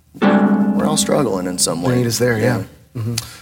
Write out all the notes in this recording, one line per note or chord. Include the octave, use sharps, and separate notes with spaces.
G3 G#3 C4 D4 F#4 A4